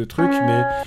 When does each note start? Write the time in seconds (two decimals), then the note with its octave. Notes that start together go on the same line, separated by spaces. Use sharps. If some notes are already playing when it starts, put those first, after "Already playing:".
0.18 C#4